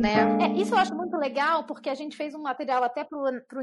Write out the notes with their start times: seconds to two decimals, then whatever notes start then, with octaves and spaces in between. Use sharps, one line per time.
0.15 G#3 A#3 D4 A4 F5 G#5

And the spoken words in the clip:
Né? É, isso eu acho muito legal, porque a gente fez um material até para o